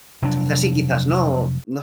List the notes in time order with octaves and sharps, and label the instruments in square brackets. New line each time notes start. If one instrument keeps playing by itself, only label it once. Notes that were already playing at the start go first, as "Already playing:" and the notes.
[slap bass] F1 C3 F#3 D4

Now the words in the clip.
quizás sí, quizás no, no,